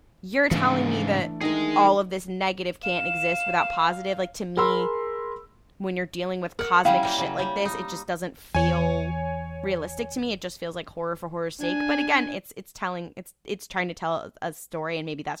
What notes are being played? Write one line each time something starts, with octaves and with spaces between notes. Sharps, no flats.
G#2 C#3 E3 A3 D4
D#3 G#4 A#4 D#5
F5 E7
G#4 A#4 B5 C6 E6
A#4 F#5
F#3 G3 C#4 E4 F5 G5
G3 A#3
C#3 F#3
G3
D#4
E2 C#5 G#5
D4 G#5